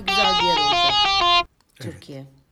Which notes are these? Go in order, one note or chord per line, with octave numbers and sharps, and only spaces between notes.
G4
G#4
A#4
G#4
F4
G#4
G4
F4